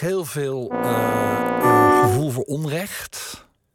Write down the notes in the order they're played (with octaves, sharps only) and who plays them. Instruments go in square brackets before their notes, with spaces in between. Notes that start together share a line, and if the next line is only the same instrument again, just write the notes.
[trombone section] A#1 B3 C4
[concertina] D4 [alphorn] F#4